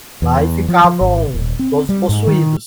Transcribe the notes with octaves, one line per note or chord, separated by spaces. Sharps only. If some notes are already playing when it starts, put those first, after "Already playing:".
E2
F3
F3
G#1
D#1
C4
G3
G#2
D#3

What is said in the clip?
lá e ficavam todos possuídos.